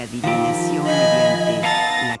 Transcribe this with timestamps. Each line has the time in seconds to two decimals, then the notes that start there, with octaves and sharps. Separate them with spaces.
0.24 D#3 F3 F4 G4 F5
0.86 D#5 G#5 B5
1.63 B3 F5 A5 A#5 A6 A#6